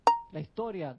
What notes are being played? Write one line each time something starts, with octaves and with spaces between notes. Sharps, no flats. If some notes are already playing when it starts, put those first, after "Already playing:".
A#5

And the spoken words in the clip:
la historia?